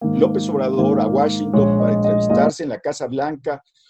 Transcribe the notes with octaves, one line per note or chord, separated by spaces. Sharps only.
G#2 D#3 A#3
G#2 D#3 A#3
A#1 A#2 G#3 C#5
D#5
D#5
A#2 G#3 D#5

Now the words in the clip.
López Obrador a Washington para entrevistarse en la Casa Blanca